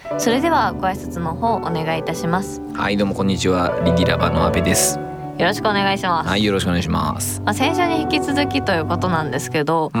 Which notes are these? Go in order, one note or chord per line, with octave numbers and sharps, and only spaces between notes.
E5
D3 B4 D5
E1
E1
D2
E1
E1
C#3
E1
E1 F#4 A4
E1
A4 C#5
E1
G4 B4
E1
D2 G4 B4
D3
D3
D2
B1
B2
B1
B1
B1 A4 C#5
B1 B4 D5
E5
B2 B4 D5
B2 B4 D5
D2 A4 C#5
D2 B4 D5
D2 C#5 E5
E3 F#4
D3
D3
D3
A1
E1 E4 G4
D3
D3
E1
C#2
B2
C#2
C#2
G1
G2
G1
D3
D3 F#4 A4
E1
F#4
E2
E2 F#4
G1 F#4
G1
G1
G1
B2
B2
B2